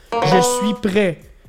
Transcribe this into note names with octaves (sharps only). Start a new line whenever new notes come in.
A#3
F#3
B3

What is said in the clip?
Je suis prêt,